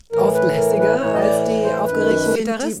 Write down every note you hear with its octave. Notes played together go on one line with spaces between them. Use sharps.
A2 E3 A#4
B4
A#4
B4
A2 E3 C#5
D#5
D5
C5
F#2 D#3 B4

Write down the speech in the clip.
oft lässiger als die Ich aufgeregten finde die Gitarristen.